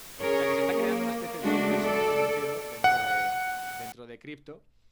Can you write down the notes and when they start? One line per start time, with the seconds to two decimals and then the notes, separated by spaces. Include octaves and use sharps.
0.20 C#4 G#4 A#4 C#5
0.74 A#3
1.43 G#3 A3 D4 F#4
1.81 A4 D5
2.84 F#5